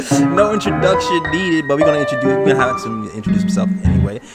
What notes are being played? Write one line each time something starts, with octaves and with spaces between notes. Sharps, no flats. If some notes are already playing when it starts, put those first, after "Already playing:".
C#3
D#6
D#2
B4
B5
A#6
D5
G3
G3
D6
F#3 G#3
E2 C3 F#3 G#3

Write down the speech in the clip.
No introduction needed, but we're gonna introduce. We're gonna have some introduce himself anyway.